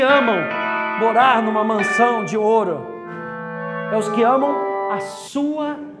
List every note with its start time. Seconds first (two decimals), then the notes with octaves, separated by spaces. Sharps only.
0.09 A3 D#4 F6 G6
0.51 E4 F#4
1.22 G4 F5
1.79 F#4 D5
2.57 F4
3.04 E3 A3
3.54 C#5
3.99 G#4 A4 D5 D6
4.39 E4 G4 D5 B5
4.77 G#3 A4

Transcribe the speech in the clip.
amam morar numa mansão de ouro. É os que amam a sua